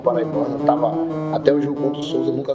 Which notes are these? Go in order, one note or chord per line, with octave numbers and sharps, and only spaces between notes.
F3
E3
D#3
D3
C#3
D3
D#3
E3
D#3
D3
D3
D3
D#3
E3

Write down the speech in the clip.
paraibano. Estava até o jogo contra o Souza, nunca